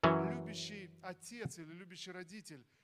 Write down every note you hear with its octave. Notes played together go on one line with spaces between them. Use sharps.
F#2 E3 F#3 C#4